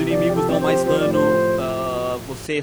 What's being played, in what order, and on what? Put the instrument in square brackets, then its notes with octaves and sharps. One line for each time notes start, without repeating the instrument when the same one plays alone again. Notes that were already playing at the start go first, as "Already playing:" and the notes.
Already playing: [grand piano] C3
[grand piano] F3 [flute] D5
[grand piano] G4
[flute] A4
[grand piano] C4 [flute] D5
[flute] C5
[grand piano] G4
[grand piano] F3 [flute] C5
[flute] D5
[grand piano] A2
[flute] C5
[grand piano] F3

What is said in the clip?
inimigos dão mais dano, ah, você